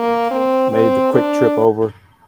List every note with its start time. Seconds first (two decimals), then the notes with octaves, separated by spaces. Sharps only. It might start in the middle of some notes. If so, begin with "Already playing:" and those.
Already playing: A#3
0.31 C4
0.72 C4
1.13 D4